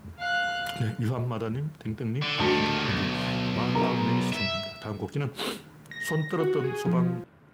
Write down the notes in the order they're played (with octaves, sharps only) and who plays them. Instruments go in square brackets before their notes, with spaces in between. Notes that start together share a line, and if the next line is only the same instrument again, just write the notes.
[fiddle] F5 F#6
[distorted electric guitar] D3
[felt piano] D2 A5 C#7 [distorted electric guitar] D#3 G3
[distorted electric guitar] B1
[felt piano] G#4 A#4 A#5
[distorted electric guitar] E5
[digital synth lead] A#6
F#4
G#4
F3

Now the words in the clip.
네, 유한마다님, 땡땡님, 반갑습니다. 현재 49명이 시청 중입니다. 다음 곡지는 손 떨었던 소방